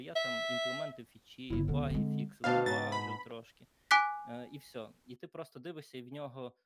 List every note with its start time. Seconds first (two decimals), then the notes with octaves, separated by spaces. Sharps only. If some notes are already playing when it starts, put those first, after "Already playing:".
0.16 E5
1.50 G1 C#3 E4
1.68 C#2 B2 D3
1.90 G#3 C4
2.44 D2 B2 F5 A5
2.66 G#2 A6
2.92 B5
3.91 G#5 D6 F#6 B6